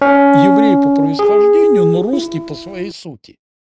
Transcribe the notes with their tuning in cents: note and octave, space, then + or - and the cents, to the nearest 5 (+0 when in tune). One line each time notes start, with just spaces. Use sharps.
C#4 +20
G#4 -15
E4 +25